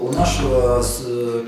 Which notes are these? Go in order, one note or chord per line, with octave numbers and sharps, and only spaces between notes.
G1